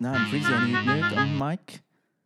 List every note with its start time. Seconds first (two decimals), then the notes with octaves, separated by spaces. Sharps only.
0.14 G#2 F4
0.44 F4
0.51 D#4
0.58 F4
0.73 F#4
0.87 G#4
1.02 F4
1.17 G#4